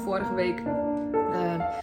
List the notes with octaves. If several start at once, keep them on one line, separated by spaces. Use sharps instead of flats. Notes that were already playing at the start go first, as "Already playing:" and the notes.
Already playing: A#3
A#3
D4
A4
F5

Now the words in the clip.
vorige week. Uh,